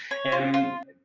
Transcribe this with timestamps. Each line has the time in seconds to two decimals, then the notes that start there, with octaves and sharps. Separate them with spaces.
0.11 C#5
0.32 F4
0.54 F4